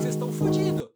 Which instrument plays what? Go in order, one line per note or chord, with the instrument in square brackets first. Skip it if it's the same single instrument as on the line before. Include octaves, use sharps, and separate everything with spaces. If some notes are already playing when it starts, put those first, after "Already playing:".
Already playing: [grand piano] D#3 G#3 D#4 F#4
D#3 G#3 D#4 F#4